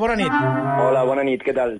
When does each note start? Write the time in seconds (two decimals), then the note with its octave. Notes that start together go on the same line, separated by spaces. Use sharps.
0.20 C4
0.30 D4
0.40 C3
0.50 C4
0.61 C#3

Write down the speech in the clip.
Bona nit. Hola, bona nit, què tal?